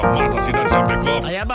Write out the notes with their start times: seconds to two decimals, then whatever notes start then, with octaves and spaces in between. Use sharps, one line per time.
0.03 A#2 F3 A#4
0.20 G#4
0.37 G4
0.54 G#4
0.65 A#4
0.71 A#2 F3 C5
0.90 A#4
1.06 A#4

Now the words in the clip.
amada cidade de Chapecó. Aí é bom.